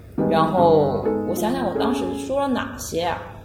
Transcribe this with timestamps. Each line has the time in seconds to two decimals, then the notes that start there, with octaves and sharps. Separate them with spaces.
0.18 D#3 G3 G#3 B3
0.57 G2 D3
1.03 G#3 B3 D#4 A4
1.37 F3
1.75 C#4 G#4 A4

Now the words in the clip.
然后我想想，我当时说了哪些啊？